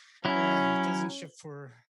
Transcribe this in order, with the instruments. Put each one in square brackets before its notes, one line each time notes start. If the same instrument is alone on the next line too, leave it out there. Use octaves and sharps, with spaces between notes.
[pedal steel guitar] F#3 E4 [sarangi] C#4